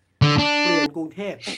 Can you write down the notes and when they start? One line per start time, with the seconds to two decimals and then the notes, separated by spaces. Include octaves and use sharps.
0.22 D3
0.38 D4